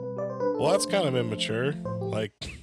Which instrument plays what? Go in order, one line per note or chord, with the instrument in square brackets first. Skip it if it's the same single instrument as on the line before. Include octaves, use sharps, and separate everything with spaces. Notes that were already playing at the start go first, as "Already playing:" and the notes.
Already playing: [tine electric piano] B2 G3 C4 [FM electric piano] B4
[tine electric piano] G4 [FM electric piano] D5
[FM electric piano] C5
[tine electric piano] D4 [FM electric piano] B4
[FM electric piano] A4
[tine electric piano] A3 [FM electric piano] B4
[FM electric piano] C5
[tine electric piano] F3
A4
A3
F3
[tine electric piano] A2 [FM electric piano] C5
[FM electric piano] G4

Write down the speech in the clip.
well, that's kind of immature. Like,